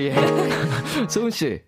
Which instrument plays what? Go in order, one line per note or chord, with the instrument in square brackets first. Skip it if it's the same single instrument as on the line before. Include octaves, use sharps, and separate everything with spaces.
[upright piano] D#3 A#3 G#4 C#5 F7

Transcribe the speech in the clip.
예. 소은 씨.